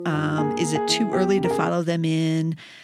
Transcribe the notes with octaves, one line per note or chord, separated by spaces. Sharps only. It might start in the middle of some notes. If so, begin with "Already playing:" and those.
Already playing: F3
G2
A#3 G#4
A#3
G#4
E3
E2 G4
C#3
A#4
G#4